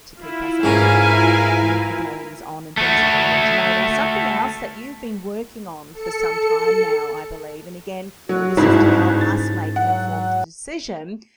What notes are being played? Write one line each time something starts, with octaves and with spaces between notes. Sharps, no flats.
E4 F4
G#2 C#4 A#4 B4 F5 G#5
A3 F#4
A4 C#7
F#3 F#4
G1 G#2 C#3 E4
A6
F#3 F#5